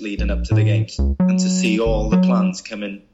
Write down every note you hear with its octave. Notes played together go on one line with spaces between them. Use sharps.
A#1
A2
C#2
F#3
G1
F#3